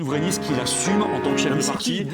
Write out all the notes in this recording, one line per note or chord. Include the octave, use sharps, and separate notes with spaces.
D#2 C#3 G#3
D#2 C#3 B3 F#4
F#2 F#3 D#4 G#4
C#3 G#3 C#4 F#4
G#3 B3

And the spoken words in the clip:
souverainistes qui l'assument en tant que chef Non, de parti.